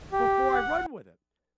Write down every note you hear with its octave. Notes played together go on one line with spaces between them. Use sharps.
G4
F#5